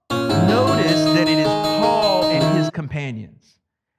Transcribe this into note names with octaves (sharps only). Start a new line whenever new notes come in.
A#2 C#4
G#2 E4
A#2
G#2 F#3
D#3 E4
D#4
D#4
D#4
G#3
D#4
G#3
D#4
D#4
C#3
D#3 E4